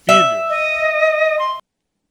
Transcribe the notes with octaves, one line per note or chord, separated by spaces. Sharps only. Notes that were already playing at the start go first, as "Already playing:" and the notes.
E5
D#5
C6